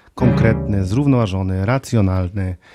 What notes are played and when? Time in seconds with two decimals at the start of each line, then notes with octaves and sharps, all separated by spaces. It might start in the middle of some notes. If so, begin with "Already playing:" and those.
0.19 D2 C#3 E3 G3